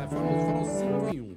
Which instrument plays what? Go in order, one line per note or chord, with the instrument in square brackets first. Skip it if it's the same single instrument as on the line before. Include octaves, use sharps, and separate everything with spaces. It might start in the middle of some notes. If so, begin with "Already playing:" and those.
Already playing: [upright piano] D2
[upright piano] D3 [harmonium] E3
[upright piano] D3
D3
[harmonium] A3
[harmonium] G3 [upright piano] D4
[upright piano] C#3 [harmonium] B3
[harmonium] A3